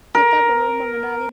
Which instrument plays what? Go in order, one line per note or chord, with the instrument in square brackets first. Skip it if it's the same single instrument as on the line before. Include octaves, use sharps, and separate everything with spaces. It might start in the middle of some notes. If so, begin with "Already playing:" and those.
[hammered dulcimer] A#4